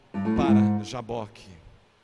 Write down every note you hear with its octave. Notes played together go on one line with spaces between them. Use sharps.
G2
A2
F2
G#2